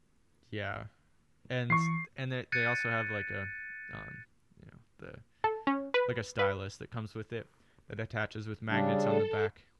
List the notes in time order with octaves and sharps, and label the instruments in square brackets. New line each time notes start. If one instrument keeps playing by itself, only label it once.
[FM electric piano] E3 [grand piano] C#6 C7
[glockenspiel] F#6 G#6 A6 C#7 D#7
[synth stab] A4
C#4
B4
B4
[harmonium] C#3 G3 D4
[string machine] A4